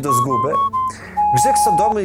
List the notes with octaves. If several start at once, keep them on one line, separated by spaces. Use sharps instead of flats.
C#6
C6
C#6
C6
G#5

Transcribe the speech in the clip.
do zguby. Grzech Sodomy